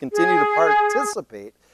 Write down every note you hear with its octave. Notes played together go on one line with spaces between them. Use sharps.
G#4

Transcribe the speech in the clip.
continue to participate